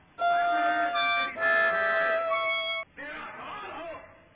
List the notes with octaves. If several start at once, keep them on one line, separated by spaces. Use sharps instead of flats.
F5
D4 D#4
G5 D6
F4 G#4 E5 A5
G4 G#4 D5
C#6